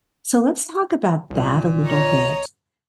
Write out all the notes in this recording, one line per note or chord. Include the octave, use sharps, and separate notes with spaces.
C2 A#2
C#5 D#5 A#5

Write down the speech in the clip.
So let's talk about that a little bit.